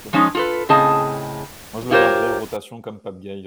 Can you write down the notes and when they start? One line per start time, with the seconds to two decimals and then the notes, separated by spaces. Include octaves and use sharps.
0.13 F3 G#3 C#4 D#4
0.35 F4 A4 B4
0.69 A2 C#3 C4 G#4 D#5 A5
1.91 E4 F4 G4 A#4 C5 C#5